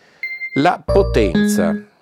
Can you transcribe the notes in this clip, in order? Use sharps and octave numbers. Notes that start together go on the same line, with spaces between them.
C7
A#1 D5
G#3